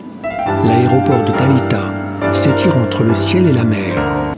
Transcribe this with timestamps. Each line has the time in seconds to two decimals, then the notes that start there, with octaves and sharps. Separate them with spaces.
0.24 E5
0.30 F5
0.39 G5
0.46 G2 E3 G3 D4 A5
0.68 G5
0.83 G5
0.89 F5
1.04 G4
1.12 A4
1.33 G2 E3 G3 D4 A#4
2.21 G2 E3 G3 D4 D5
2.34 C5
2.48 A#4
2.62 C5
3.09 G2 E3 G3 D4
3.91 C5
3.97 D2 D3 A3 D4 A#4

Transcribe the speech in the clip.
L'aéroport de Talita s'étire entre le ciel et la mer.